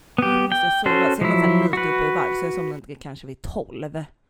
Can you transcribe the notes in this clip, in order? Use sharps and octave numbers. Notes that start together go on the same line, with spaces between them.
B3 G4
G5
C#4 F#4 A4 C5
F3 F#3 E4
F#4 B4